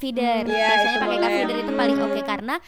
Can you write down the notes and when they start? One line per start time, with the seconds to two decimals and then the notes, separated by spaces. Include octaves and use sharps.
0.16 A#3
0.55 G#5
1.06 F4
1.42 D#4
1.74 C#4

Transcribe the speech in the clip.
feeder. Iya, Biasanya itu pakai cup feeder itu paling Hmm. oke karena